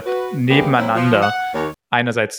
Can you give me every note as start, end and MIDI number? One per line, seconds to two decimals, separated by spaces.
0.06 0.36 66
0.06 0.36 71
0.50 0.71 56
0.50 0.71 58
0.50 0.71 59
0.50 0.71 61
0.50 0.71 67
0.50 0.71 68
0.77 0.90 54
0.77 0.90 60
0.77 0.90 63
0.77 0.90 64
0.95 1.20 53
1.22 1.51 78
1.54 1.69 39
1.54 1.69 73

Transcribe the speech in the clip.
habt nebeneinander einerseits